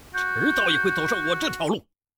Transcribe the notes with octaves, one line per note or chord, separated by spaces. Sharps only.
F#4 G6